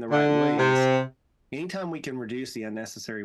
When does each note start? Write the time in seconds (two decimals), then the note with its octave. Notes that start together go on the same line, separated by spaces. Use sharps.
0.11 D3
0.58 C3